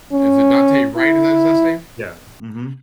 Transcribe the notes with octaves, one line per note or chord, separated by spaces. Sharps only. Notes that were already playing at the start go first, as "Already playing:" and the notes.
C#4
E4